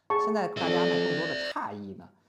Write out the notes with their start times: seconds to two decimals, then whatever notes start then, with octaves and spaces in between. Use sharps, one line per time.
0.10 G#4 A5 C#6
0.58 F2 D5 E5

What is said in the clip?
现在大家呢更多的诧异呢，